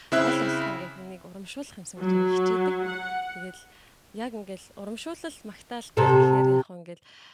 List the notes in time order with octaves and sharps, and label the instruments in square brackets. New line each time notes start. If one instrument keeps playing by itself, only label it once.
[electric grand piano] C#3 C4 E4 E5 F#6
[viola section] F#3
F#5
[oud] C3 A4